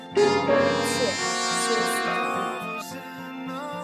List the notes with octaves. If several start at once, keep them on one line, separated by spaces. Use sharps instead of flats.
G2 C#3 F4 G#4 A#5
A#3 C4 C#5
A#3 F#4 A#4
D#5